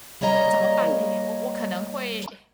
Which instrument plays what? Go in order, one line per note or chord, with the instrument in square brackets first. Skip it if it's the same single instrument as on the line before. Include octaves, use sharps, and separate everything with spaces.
[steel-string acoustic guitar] G3 A#3 C#5 D#5 A#5